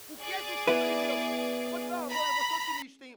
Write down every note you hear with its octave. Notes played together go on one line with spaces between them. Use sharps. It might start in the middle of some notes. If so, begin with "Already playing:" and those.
G#4 D5
B3 E4 B4
A#5 B5